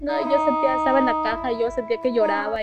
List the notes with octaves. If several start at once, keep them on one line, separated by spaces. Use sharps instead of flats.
D#4
E4
D#4
E4
D#4
C#4